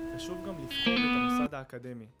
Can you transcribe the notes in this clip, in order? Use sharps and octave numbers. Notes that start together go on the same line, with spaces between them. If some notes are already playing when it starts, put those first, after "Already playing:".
Already playing: E4
C#4
A#3
B3